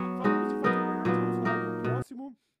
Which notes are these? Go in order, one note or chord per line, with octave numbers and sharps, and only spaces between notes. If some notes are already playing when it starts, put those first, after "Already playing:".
Already playing: F#3 B3 C#5
G#3 D#4 F#4
F#3 B3 D#4 A#4
A#2 F#3 B3
A#3 D#4 A#4
B2